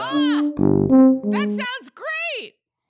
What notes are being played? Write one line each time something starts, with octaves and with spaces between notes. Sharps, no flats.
D4
G1
C4
G#3